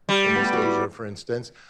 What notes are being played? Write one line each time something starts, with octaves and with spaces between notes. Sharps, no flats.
G3
A3
B3
G4
F#4
E4